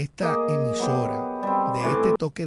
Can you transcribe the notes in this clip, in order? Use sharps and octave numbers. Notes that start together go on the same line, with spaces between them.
A#3 G#4 D#5
F#3 B3 G4
G3 C4
A2 E3 G#5 D6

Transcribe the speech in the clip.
esta emisora, de este toque